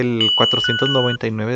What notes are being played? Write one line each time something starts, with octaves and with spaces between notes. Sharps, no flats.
F#7
F#7
F#6
F#7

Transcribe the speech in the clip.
el 499